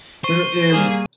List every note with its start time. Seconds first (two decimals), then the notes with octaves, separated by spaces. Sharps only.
0.24 C5 C#6 D#7
0.71 G3 A#3 G#4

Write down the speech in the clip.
Bueno, eh,